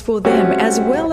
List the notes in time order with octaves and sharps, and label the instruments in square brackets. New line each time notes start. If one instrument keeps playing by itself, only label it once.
[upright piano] G3 A3 C4 C#4 F#4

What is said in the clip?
for them, as well